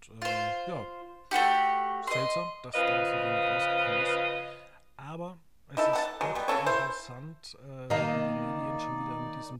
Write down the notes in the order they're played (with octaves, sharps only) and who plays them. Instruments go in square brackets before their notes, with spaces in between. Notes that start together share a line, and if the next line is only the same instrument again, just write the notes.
[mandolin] F4 C5
A3 C#4 F#4 G4
D#5 C6
[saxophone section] C#3 F3 B4 D#5 F5
[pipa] D#4 E4 A4
A4 F#5 A5
F#3 G#3
G3 B3
C#3 C#4 A4 C#5
E4 C5
[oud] D#3 A#3 [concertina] D#4 D5 [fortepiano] D#5 F5 A#5